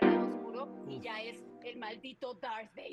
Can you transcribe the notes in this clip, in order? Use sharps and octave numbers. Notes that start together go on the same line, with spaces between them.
G3 A#3 B3 D#4 F4 G4